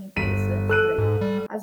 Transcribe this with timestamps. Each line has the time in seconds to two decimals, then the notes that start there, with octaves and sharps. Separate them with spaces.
0.16 G1 B6 D#7
0.69 A4 E6 F#6 D#7
0.98 G#2
1.21 G3